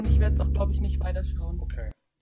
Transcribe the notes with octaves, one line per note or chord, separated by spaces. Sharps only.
G1 C#2